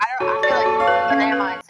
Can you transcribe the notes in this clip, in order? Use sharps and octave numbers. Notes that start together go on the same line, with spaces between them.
F#4 A4 C#5
D5
A4 C#5
F#4
C#5 F5
B4
C#4
B4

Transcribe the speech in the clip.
I feel like in their minds,